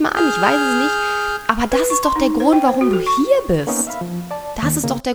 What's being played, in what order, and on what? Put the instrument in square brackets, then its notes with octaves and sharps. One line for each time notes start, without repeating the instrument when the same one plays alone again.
[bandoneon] G#4 F6 G6
[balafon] B4
C#6
C6
D#4
C5
G5
C5
F#4
A4
C#6
[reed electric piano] A#3 B3 C#4 D#4
E5 F5 B5
F3
D5 A5
D#2 D#3
C#3 A#3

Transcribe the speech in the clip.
mal an, ich weiß es nicht, aber das ist doch der Grund, warum du hier bist. Das ist doch der